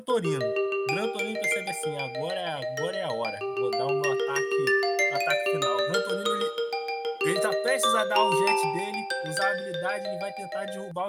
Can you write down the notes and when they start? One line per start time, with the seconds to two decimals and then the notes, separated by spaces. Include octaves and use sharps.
0.10 A#4
0.25 G4
0.41 D#5
0.57 G4
0.72 G4
0.89 G5 D#7
1.04 A#4
1.19 A#4 D7
1.35 D#5
1.44 C7
1.51 A#4 D7
1.67 G5
1.83 A#4
1.99 G5
2.15 D#5
2.30 D#5
2.47 G5
2.62 D#5
2.77 A4 A#6
2.93 D#5
3.10 D#5
3.25 G5
3.41 G4
3.57 G4
3.73 F5
3.89 G4
4.04 G4 A#6
4.20 A#4
4.35 G4 A#6
4.51 G4
4.67 G4 A6
4.83 F5
4.99 D5 C7
5.15 F5
5.20 D#7
5.30 D5 D7
5.46 G4
5.62 D5 D#6
5.79 D5
5.94 A#4 F6
6.10 A#4
6.25 A#4 D#6
6.41 A#4
6.58 A#4
6.73 G5
6.88 G5
7.05 A#4
7.21 G4
7.36 D#5
7.52 D#5
7.68 D#5
7.83 C5 D6
7.99 C5
8.15 G4 A#5
8.32 G4
8.47 G5 A5
8.63 G5
8.79 G5
8.94 G5
9.10 C5 G6
9.26 C5
9.37 G6
9.42 C5 A6
9.58 C5
9.74 C5
9.89 G5
10.05 D#5
10.21 G5
10.37 G5
10.52 D#5
10.68 C5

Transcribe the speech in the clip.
Torino. Gran Torino percebe assim, agora, agora é a hora, vou dar o meu ataque, ataque final. O Gran Torino, ele, ele tá prestes a dar o jet dele, usar a habilidade, ele vai tentar derrubar